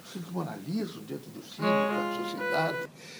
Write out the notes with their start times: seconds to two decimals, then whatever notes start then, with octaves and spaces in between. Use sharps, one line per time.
1.60 G#3 C#5
1.92 F4
2.39 B4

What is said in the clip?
Se desmoralizam diante dos filhos, da sociedade,